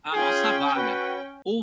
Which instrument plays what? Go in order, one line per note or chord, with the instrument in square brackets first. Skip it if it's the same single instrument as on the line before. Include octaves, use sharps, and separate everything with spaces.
[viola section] C#4 G5 [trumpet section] F4 G#4 G#5
[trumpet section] F#4 B4